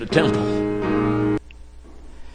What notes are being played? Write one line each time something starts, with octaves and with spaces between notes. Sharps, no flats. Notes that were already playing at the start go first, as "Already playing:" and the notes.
A#2 G#3 D#4
A#2 G#3 D#4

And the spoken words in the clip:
the temple.